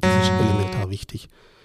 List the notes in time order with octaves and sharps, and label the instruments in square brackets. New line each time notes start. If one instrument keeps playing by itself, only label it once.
[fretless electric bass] F#2 A2 G3 [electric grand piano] F#3